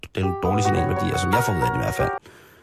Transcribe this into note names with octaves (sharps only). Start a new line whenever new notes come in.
G4
B3
F#4
C#5
C#5
F#5
A#4
A#4
G4